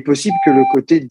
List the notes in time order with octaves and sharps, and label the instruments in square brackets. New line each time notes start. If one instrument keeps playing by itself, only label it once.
[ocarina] G5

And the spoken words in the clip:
possible que le côté